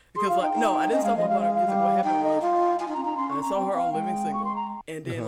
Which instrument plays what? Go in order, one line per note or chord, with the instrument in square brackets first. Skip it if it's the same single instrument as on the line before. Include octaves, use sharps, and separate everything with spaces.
[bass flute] G#4 [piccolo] C6
[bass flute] F4 [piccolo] F5
[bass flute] D#4 [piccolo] G5
[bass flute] D#4
[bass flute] C#4 [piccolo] D#5
[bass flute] G#3 [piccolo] F5
[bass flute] F3 [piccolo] D#5
[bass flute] G#3 [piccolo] F5
[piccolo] F5
F5
[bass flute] G3
[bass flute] D#4 [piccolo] G5
[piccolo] D#5
[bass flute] F4 [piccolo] F5
[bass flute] F4 [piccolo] G#5
[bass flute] D#4
[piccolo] A#5
[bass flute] C#4
[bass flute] D#4 [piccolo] A#5
[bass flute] C#4 [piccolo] C6
[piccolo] C#6
[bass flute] C#4 [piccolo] A#5
[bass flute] C4 [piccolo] G5
[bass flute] C4 [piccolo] F5
[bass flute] G#3 [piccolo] G5
[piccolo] C#6
C6
A#5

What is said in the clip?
Because like no, I didn't stumble upon her music. What happened was I saw her on Living Single. And then Uh-huh.